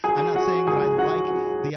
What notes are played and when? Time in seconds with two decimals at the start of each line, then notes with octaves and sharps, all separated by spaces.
0.04 F#3 G#4 G#5
0.35 F#3 F#4 F#5
0.67 C#2 G#4 G#5
0.98 F#3 F#4 F#5
1.31 F#3